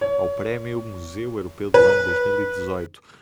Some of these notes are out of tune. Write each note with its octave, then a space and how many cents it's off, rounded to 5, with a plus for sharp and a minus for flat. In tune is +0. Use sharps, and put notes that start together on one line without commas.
C#5 +30
B4 -20